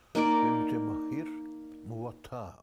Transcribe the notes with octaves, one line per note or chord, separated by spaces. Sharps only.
A#3 D#4 A#4 D5